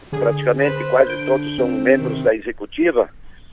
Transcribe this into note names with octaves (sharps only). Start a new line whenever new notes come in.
D3 G#4
B4 C5
D3 G6 D7
C4
C3 D#3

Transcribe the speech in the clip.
praticamente quase todos são membros da executiva,